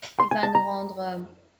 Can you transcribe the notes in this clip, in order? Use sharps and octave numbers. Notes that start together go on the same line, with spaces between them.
C6
G#5
A5
A#5